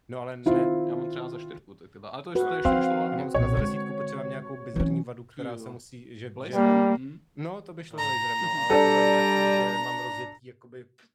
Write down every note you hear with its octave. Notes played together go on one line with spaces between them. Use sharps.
D#3 C4 E4 F4
F#4 B4
F3 C4 C#4 F5
B1 A#2 C#5
D3 G#3
E3 F#3 C4 C#4
G3 A#3
A#5
G3 D4 A4